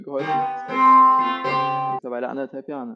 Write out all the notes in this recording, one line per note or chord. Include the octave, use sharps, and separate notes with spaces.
D3 D#3 G3
B3
G#3 C4
A3 F4
C#3 G4 C5